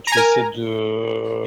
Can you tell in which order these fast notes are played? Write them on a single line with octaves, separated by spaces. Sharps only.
A#5 G#5 A#4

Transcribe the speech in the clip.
Tu essaies de...